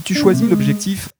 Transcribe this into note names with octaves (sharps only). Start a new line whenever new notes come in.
D4
A#3
C3
A#3
G#3